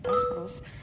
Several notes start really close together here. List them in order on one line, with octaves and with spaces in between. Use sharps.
B4 D#6 E6